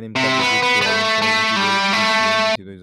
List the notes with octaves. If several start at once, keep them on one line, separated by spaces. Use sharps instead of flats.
C3
B3
B3
B3
A3
A3
G3
A3